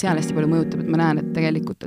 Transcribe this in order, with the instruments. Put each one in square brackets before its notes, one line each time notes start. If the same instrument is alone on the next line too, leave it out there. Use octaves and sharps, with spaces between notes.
[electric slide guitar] E3 F#3 G3 A#3 C#4